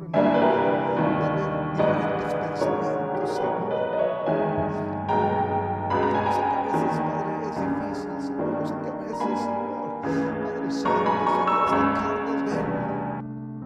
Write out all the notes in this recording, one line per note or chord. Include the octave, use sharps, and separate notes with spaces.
G1 G2 G3 A#3 E5 G#5
B4
G4 A#4
D#2 D#3 G3
A#1 G#2 E3 G3 B4 D#5
A#1 G#2 D#3 G#3 A#4 C#5
G4
G#4
A#4
B4
B1 B2 G#3 A#4 C#5
B4 D#5
D#5
C#5 E5
E2 D#3 G#3 E5 G#5
B1 B2 G#3 G5 A#5
C#2 B2 G#3 B5
A#5
G#5
G5 A#5
E2 D#3 A#3
C#2 C#3 G3
G#1 G2 D#3 G3 A#3
A#5
G2 G3 A#3 G#5 B5
C#2 C#3 E3
B1 B2 G#3 A#5 C#6
G#5 B5
A#5 C#6
C#6 E6
C#2 C#3 G#3 C#6 E6
E2 B2 G3